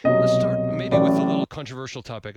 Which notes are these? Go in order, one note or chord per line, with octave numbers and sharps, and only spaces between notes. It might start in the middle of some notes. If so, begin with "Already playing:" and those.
C2 B2 F#3 D#5
A1 A2 F#3 D5